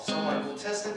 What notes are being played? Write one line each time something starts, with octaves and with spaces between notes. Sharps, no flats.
G#3 C4